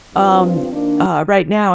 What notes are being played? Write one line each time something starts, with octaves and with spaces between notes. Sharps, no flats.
G2 F3 C4 F4
D#3 A#3 D4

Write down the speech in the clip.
um, uh, right now.